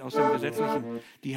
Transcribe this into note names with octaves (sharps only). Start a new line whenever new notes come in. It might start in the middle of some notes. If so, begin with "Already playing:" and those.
A3 D4 A4
A#2
A3 D4 A4
A#2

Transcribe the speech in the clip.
aus dem Gesetzlichen, die